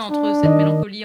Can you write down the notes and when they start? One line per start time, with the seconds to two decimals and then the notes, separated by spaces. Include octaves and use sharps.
0.10 D4
0.44 D#3 D#5